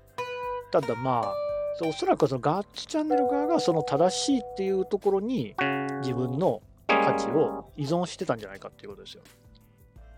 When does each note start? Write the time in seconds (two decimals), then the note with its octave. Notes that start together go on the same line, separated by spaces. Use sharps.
0.18 B4
0.83 A#4
1.23 D5
1.83 G5
3.10 B4 F#5
5.58 C#3 F#4
6.89 G3 G#3 A#3 C#4 G#4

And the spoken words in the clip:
ただまあ、おそらくそのガッツチャンネル側がその正しいっていうところに自分の価値を依存してたんじゃないかっていうことですよ。